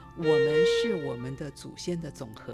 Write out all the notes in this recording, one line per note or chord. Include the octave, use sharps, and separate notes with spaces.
A#4
A#4